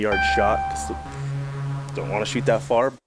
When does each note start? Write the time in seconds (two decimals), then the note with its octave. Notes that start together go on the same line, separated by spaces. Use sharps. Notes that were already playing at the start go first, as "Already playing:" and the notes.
0.12 C#2 G5
0.61 D2
1.05 C#3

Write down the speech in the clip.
yard shot because don't want to shoot that far.